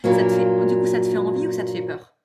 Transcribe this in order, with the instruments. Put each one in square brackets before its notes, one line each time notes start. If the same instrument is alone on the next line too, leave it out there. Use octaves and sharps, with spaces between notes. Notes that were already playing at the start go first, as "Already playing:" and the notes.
[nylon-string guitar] G2 A#2 F#3 A#3